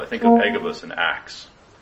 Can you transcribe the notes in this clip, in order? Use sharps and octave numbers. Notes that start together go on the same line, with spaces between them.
A#3